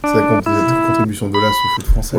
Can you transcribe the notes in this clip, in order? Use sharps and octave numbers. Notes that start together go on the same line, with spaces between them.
D4
E4
B5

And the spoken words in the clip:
C'est la con- contribution de l'AS au foot français.